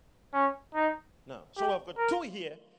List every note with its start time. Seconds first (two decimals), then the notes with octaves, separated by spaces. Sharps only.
0.33 C#4
0.75 D#4
1.56 G4
1.97 A#4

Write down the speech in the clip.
Now, so we've got two here.